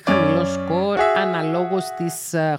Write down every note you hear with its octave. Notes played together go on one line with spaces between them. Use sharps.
F#2 C#4 D5
F#4 G#4 E5